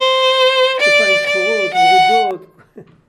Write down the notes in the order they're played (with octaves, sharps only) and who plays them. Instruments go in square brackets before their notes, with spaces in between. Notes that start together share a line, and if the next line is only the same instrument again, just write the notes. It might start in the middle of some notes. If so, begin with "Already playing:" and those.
Already playing: [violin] C5
D5
D5
F#5